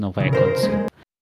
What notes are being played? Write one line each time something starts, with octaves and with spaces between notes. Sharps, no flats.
C#3
A#4 C5
G#3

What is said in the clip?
não vai acontecer.